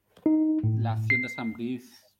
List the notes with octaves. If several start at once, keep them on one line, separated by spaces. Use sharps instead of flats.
D#4
A2
C7